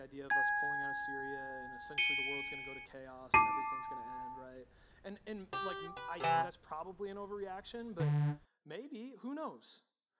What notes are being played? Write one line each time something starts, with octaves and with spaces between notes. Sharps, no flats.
G#5 G#6
C#7 D#7 G7
A5 D6 C7 D#7
G4
B4
C3 E3
D3